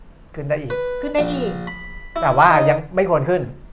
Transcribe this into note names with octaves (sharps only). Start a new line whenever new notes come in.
B4
A#1
B5
E4
D#4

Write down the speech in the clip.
ขึ้นได้อีก ขึ้นได้อีกแต่ว่ายังไม่ควรขึ้น